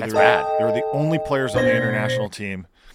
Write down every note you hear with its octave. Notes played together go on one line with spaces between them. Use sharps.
A4 D#5 G5
B2 D4 C5 G#6 A#6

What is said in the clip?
That's they were bad. The, they were the only players on the international team